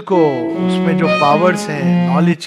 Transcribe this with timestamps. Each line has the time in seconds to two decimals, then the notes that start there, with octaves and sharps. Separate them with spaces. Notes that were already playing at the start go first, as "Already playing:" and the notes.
0.12 E4
0.52 F#3
1.05 D#5
1.34 G#3
1.78 F3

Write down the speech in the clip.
को, उसमें जो पावर्स हैं नॉलेज